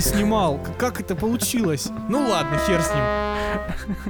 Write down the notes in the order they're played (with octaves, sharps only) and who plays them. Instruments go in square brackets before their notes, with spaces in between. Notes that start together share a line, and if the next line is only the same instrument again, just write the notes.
[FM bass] G1 [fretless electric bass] F2 C3
[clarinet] A3
[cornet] E4
[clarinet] D#5
[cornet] G#3
[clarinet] D#5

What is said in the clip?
снимал. Как это получилось? Ну ладно, хер с ним.